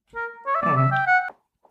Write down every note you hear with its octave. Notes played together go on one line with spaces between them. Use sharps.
A#4
C#5
E5
D5
E5
G5
F#5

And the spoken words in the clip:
Mhm.